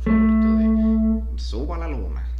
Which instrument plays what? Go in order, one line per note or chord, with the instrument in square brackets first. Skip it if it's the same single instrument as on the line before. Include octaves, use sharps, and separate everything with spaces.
[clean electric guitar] A3